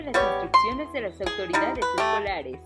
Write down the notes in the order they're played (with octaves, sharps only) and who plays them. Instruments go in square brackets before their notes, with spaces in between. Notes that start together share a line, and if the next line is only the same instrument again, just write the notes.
[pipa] G3 B3 G4 C#5
C6
G#4
G3 D#4 E4
B4
A3 G4